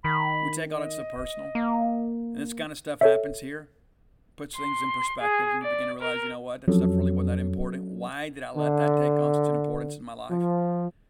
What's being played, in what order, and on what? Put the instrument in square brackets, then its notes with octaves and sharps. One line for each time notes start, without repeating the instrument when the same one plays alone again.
[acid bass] D#3 [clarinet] B5
[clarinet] D#5
[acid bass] A#3
[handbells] A4 C#5 E5
[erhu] C6
G#4
D5
A#4
[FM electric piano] F2 [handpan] F#3 C#4 A4
[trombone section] D3
F3